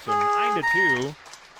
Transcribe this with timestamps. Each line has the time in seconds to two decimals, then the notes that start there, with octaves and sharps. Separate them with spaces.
0.08 G#4
0.63 A#5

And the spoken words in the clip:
So 9 to 2.